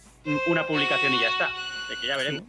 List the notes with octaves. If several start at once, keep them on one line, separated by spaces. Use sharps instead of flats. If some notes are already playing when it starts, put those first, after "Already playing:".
C5
F#4
F#6